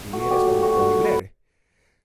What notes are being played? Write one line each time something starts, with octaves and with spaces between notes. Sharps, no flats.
A3 F#4
A#2 G4
F#3 G4
A3 F#4
G2 F#4
B4